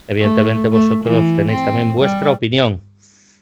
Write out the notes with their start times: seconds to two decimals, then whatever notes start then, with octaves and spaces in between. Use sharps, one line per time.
0.19 A3
0.72 A3
1.04 E3
1.51 C4
2.00 G3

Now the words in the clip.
evidentemente vosotros tenéis también vuestra opinión.